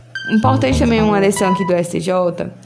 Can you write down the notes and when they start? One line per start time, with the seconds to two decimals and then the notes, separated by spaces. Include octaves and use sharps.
0.15 G6
0.44 A2
0.72 D#2
0.98 E3
1.36 B5